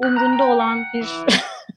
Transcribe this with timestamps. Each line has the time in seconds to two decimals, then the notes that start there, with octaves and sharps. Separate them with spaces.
0.03 F#6
0.16 A#5
0.33 G5
0.60 F#5
1.01 E3